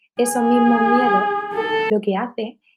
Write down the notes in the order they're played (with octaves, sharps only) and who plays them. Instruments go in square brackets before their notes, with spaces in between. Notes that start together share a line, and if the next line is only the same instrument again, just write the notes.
[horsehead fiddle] G#4
A4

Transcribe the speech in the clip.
esos mismos miedos lo que hace